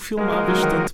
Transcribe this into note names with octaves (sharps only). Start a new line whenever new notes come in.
G#3 A#3 F#4 A#4 D#5 F#5
G#3
F#3
F#3
D#3